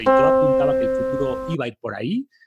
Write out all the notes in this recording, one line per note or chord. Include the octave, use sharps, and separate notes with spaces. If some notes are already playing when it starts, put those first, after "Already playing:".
C4